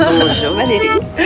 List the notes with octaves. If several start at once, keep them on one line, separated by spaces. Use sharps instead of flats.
G7
A3 A#3
D#4 B4
A4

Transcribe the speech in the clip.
Bonjour Valérie.